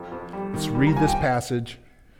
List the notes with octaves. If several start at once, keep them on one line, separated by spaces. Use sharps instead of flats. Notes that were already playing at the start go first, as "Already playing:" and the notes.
Already playing: F2 G5
F2
G3
D#3
G3
A#5
A#2 G#5
G5